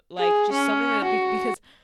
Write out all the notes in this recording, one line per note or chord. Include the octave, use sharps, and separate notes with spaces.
G#4
C#4
F#4